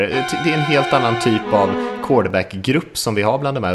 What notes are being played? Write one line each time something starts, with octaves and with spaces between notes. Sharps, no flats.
F4 F#5 G5
G#3 B3